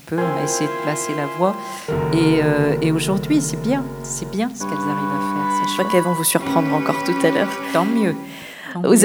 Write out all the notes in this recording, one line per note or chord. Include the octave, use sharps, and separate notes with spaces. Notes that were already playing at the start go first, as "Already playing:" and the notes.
C4 E4 F4 A#4 G#5 C6
F#1 F#2 D#3 A4 A#4
G2 B4 C#5
B5
C#4 G4 B4